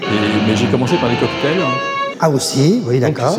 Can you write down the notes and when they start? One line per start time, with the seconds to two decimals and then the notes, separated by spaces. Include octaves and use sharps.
0.03 G2 D#4 F#4 C#5
0.87 D3 C4 A5
1.05 E2 B2 A4
1.23 E4 C5
1.59 C#5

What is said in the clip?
Et, mais j'ai commencé par les cocktails. Ah, aussi, oui, d'accord.